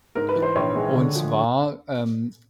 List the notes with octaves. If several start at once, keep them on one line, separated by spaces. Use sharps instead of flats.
G#2 A#4
B4
E3
C5
A#1 C#5
G#3
D3
F3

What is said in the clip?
Und zwar ähm,